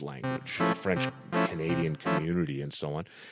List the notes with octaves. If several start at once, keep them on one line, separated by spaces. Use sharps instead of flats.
C3
F3 A3 C#4 E4
C3
F3 A3 C#4 E4
C3
F3 A3 C#4 E4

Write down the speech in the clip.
language, a French Canadian community, and so on.